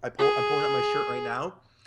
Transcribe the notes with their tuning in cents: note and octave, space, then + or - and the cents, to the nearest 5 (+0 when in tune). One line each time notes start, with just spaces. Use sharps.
G#4 +5